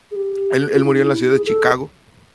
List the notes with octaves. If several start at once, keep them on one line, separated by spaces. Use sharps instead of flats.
G#4
G4
F4
E4
D#4
E4
G#4
A4